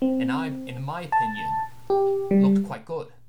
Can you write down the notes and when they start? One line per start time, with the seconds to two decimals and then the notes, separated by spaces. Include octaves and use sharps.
0.02 C4
1.12 A5
1.90 G4
2.31 G3